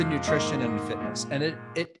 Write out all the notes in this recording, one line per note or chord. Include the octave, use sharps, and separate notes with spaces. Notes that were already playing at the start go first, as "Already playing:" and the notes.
Already playing: F2 C3 F3 G#3 F5
G#2 D#3 A#3 D#5
A#2 G#3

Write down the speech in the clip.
in nutrition and in fitness. And it it